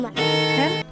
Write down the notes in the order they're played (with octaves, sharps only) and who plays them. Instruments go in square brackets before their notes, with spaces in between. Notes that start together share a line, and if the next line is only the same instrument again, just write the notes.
[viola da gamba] D#3 A4